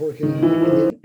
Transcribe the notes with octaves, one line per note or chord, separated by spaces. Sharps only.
D#3
E3
F3